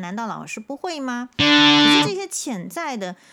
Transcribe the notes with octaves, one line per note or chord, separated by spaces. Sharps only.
D3